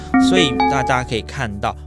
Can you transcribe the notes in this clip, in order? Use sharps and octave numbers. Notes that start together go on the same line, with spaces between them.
C4
A4
G#5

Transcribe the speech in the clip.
所以大家可以看到。